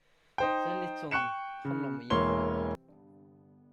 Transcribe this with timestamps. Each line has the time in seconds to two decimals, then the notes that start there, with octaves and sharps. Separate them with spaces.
0.38 D#4 C5 G5
1.11 G5 C#6 F#6 C#7 E7
1.65 C#3
2.10 E1 E3 A#3 C#5 C6 G7